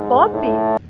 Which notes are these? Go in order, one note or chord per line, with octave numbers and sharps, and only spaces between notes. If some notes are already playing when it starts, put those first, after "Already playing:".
Already playing: G#2
A2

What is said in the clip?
pop